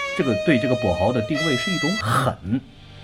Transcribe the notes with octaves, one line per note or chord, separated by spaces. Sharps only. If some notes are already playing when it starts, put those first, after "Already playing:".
Already playing: C#5
D#5
E5